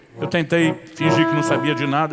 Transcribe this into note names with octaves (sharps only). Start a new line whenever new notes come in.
A#2 F#3
B2 F#3
A#2 F#3 E4
A#2 F#3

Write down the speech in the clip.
Eu tentei fingir que não sabia de nada.